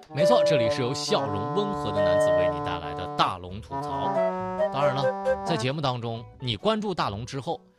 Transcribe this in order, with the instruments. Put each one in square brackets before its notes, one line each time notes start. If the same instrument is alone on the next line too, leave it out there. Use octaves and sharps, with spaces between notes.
[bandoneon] D#3
[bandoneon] E3 [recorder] D5
[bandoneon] D3
D3
C#3
D3
[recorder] D#5
[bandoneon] D3
C#3
D3
C#3
G3
[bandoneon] F#3 [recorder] E5
[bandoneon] G3 [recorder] D#5
[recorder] D5
C5
C5
[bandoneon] A#3
A3